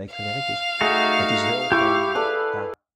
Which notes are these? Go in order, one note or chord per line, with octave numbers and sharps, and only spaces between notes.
F5
A3 D#4 F#4 G#4
E4 G4 C#6 D6
G#4 A4 B4 D5